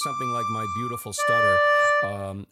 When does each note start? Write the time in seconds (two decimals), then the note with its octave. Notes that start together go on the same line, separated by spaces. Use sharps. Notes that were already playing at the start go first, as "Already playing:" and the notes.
0.01 D6
1.18 D5